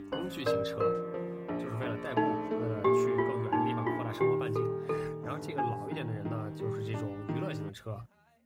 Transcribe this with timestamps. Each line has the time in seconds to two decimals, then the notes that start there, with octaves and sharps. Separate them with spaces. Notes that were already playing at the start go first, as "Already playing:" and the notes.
Already playing: G2
0.12 A1 C5
0.46 A1 A#4 D5
0.80 F3 A#4
1.14 F3
1.49 A#1
1.83 A#1
2.16 A3 D#4
2.51 A3
2.84 A#2 G4
3.18 A3 F4
3.52 A#2 D#4
3.86 A#1 F4
4.21 D#3 G4
4.55 G3 A4
4.89 D#3 A4
5.23 G1
5.58 G3 D4
5.91 D#3
6.25 D#3
6.60 G3
6.94 D4
7.29 D#3